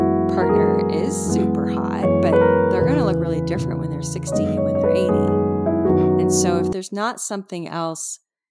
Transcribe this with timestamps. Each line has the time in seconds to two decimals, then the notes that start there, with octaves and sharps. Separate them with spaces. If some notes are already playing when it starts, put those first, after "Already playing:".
Already playing: F#2 E3 G#3 B3 E4 F#4
0.41 A#4
0.49 F#2 E3 G#3 B3 G#4
1.26 F#2 E3 G#3 B3
2.02 F#2 E3 G#3 B3 C#5
2.33 B4
2.41 A#4
2.79 E2 C#3 E3 B4
3.55 E2 C#3 E3
4.27 C#5
4.32 F#2 D#3 G#3 B3 D#5
4.57 C#5
4.75 C#5
4.84 B4
5.08 F#2 D#3 G#3 B3 G#4
5.28 G#4
5.66 E4
5.85 F#2 D#3 F#3 B3 F#4